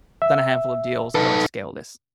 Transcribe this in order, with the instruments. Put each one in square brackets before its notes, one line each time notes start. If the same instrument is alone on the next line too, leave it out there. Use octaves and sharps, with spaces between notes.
[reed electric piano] E5
[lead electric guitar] D#4 A4 [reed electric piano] B4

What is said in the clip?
done a handful of deals. How do I scale this?